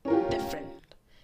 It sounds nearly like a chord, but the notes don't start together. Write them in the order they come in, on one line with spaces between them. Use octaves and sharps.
C#4 A#4 F4 G4